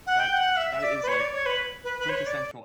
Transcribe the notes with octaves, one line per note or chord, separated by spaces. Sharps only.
F#5
G5
F#5
E5
E5
D5
B4
C#5
D5
C#5
B4
B4
B4
C#5
D5